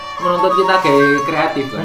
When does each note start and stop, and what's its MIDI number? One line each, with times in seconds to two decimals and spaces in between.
0.24 0.37 84
0.38 0.48 81
0.50 0.63 87
0.63 0.81 82
0.83 0.99 82
1.00 1.15 91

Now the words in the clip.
menuntut kita kayak kreatif kan.